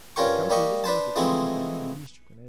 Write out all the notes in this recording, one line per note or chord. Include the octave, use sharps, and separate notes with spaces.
G2 C#4 F4 A#4 G5 C#6
G3 A#3 G4 D#5 C#6
D4 B4 C5 A5
E3 F3 G#3 A3 C4 D#4